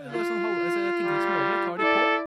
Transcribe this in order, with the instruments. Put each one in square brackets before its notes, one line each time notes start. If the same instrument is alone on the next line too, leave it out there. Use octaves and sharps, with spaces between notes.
[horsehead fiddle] F4
[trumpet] G3
[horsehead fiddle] E4 D5 [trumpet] A4